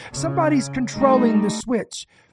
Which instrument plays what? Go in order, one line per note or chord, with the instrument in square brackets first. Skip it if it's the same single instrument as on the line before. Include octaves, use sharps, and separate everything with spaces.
[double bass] C#3
[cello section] G3 D#4 [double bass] A3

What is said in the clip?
Somebody's controlling the switch.